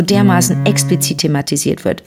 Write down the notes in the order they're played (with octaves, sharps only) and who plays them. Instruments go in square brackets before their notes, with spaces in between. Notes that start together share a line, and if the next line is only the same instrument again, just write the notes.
[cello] B2
C#3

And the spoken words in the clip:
dermaßen explizit thematisiert wird.